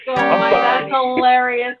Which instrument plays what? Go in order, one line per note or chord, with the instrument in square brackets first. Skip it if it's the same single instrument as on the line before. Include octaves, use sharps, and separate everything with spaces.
[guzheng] G3 C#4 C#5 [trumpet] G4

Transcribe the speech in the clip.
Oh I'm my, sorry. that's hilarious.